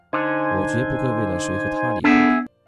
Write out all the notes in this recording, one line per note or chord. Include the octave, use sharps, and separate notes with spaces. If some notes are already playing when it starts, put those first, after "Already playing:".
D3 D#4 C5 G#5
B3 D4 G#4 A4 E5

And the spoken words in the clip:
我绝不会为了谁和她离婚的，